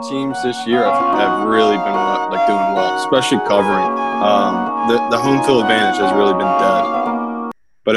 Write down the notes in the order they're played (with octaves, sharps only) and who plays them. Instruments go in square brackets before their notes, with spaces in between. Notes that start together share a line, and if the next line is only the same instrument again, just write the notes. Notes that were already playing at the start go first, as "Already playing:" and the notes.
Already playing: [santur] A#3 C#4
[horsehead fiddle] F#5
[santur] B3 [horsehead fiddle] F5
[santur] C#4
C#4 F4
[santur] D#4 F#4 [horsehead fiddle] F#5
[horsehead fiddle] F5
[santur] F#4 A#4 [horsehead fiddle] F#5
[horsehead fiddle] F5
[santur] F#4 A#4 [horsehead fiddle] F#5
[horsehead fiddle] F#5
[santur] G#4
A#4
[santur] G#4 B4 [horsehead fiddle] G#5
[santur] C#4
A#3
[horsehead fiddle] G#5
[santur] A#3
C#4 D#4
A#3
[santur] B3 [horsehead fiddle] F#5
[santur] A#3
A#3
[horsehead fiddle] G#5
[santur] F#4
[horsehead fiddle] G#5
[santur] F4
D#4
C#4
[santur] B3 [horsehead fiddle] F#5
[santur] C#4 F4
D#4 F#4
D#4
[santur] C#4 [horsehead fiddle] F5
[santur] A#3
A#3
A#3
B3
A#3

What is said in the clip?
teams this year have, have really been like doing well, especially covering. Um, the the home field advantage has really been dead. But